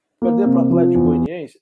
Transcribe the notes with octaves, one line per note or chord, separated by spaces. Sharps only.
A#3
C3
F3
E2